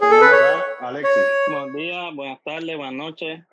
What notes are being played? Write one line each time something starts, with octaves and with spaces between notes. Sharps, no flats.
G#4
A4
B4
C#5
C#5